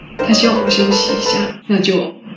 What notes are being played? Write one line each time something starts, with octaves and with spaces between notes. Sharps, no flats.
G2 D#3 G3 A#4 C5
C#5 D#5
C5 D5
B4 C#5
A#4 C5
A#4 C5
A4 B4
A#4 C5
A4 B4